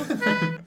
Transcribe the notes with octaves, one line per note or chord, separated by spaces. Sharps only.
B4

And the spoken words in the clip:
nein.